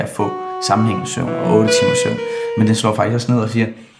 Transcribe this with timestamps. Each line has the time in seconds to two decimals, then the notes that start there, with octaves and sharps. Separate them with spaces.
0.20 F#4
1.27 E3
1.67 B4
2.18 A#4